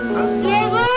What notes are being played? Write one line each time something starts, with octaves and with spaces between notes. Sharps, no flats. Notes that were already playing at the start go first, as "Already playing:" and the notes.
Already playing: A#2 B3 F#5
G#3
A#2
C#4
B2